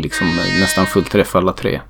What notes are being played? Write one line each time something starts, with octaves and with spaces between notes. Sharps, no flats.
D#4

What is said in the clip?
Liksom nästan fullträff alla tre.